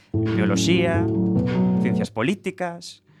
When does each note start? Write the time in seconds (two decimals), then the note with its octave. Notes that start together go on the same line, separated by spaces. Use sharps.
0.14 A2
0.34 F#3
0.54 C#4
0.74 F#4
0.94 A2
1.14 F#3
1.35 B2
1.55 F#3
1.75 A3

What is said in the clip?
Bioloxía, ciencias políticas,